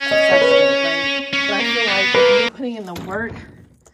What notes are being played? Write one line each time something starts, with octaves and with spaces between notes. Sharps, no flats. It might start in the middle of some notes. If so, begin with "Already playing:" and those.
Already playing: C#4
D#5
C#5
B4
C#5
C#4
A#3
B3
A#3 B4